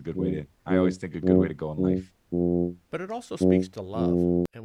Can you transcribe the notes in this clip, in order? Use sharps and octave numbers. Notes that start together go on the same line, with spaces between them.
F#2
F#2
F#2
F#2
F2
F#2
F2